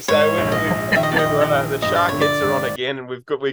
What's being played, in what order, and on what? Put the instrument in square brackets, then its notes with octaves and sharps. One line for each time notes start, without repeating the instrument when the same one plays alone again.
[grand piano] G#2 [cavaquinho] C#5
[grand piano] A#1
[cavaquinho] D#5
[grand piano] A#1
[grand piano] D#3 [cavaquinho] E5
[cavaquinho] D#5
D5
D#5
[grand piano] A#1
A#1
[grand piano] G2 [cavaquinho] D#5
[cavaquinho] D5
[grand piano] D3 [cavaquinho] C#5
[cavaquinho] D5
[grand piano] G#1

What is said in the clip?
So we've we've got to, uh, the Sharkettes are on again, and we've got we